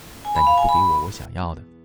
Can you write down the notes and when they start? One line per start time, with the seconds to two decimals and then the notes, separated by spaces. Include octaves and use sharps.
0.25 G#5
0.36 B5
0.47 F5
0.58 G#5
0.69 B5